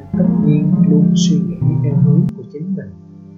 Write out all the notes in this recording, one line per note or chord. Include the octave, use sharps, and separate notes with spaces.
F3 G#3
A#3
G#3
D#3 F#3
F3 G#3
B2 D#3
C#3 F3